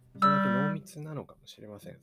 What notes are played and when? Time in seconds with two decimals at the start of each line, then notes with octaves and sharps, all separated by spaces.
0.22 G3 E6